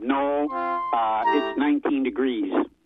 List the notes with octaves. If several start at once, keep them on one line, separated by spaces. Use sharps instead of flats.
C4 F4 C6
A3 E4 G4 A#5